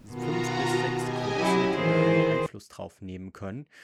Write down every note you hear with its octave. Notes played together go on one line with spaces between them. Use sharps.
B2 D#3 F4 F#4 A#5
G4 D#5 G#5
F#3 C#4 E4
D#3 E3 G#4 C5